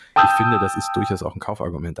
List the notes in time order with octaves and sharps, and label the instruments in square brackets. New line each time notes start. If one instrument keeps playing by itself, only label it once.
[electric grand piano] G5 A5 D#6 E6 G6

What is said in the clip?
Ich finde, das ist durchaus auch ein Kaufargument.